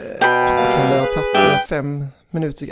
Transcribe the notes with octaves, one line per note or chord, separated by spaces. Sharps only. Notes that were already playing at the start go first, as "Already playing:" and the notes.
B2 G5 B5
G3 A#3 F5
G#4 B4
G2 G4 E5 G5